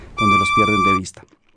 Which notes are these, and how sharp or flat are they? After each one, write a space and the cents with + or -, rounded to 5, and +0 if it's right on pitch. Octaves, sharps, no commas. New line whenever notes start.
D6 -5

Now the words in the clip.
donde los pierden de vista.